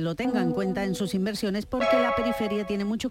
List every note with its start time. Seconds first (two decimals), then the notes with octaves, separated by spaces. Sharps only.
0.25 B3
1.80 C#5 E5 G#5 C#6